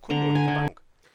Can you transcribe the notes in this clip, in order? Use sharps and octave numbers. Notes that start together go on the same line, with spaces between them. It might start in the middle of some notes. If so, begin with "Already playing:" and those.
D3 A#5
G#5
D3